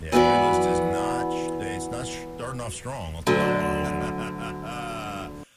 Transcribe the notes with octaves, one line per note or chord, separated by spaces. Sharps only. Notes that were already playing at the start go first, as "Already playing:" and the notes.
E3 B3 F#4 B4 D5
D2 D3 F#3